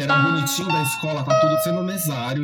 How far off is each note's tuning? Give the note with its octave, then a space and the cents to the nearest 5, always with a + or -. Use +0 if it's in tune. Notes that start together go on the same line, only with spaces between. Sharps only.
C#4 -5
A5 +40
D#5 +35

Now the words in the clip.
era bonitinho da escola tá tudo sendo mesário